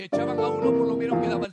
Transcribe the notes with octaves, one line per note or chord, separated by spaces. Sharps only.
G2 D3 F3 A#3 D5
A4
F2 C3 E3 A#3 A#4
E2 C3 F3 A#3 F5